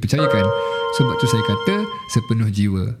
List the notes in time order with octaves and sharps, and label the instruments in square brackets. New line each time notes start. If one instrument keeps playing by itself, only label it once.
[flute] A#4 [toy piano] B4 C#5 D#6 [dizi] C6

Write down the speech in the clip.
percayakan. Sebab tu saya kata Sepenuh jiwa.